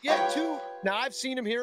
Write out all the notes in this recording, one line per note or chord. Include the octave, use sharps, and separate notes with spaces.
F4 G4 B4 C#5 G5